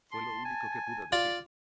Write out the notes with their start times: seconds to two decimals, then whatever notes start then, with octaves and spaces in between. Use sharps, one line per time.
0.12 A5 C6
0.45 G#5
1.12 F4 D5